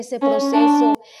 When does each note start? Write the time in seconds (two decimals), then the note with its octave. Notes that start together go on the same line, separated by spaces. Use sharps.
0.22 C#4
0.53 D4